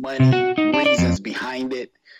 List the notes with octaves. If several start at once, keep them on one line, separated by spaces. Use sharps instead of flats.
C3
F#4
D#4
D4
D5
F2